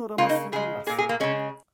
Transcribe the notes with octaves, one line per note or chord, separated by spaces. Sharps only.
C#3 A#3 F4
D#4
C#3 G#3 G#4
A#2 A#3 G#4
G#4
A#3
C#3 G#3 C#4